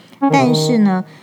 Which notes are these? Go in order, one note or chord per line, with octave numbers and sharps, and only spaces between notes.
C#4
D#3
C3
D#3